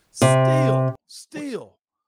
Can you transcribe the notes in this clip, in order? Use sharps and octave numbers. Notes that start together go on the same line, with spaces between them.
C3